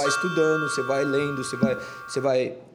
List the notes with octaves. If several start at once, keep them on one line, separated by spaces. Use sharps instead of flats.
C#6 D6 F6 G6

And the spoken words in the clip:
vai estudando, você vai lendo, você vai, você vai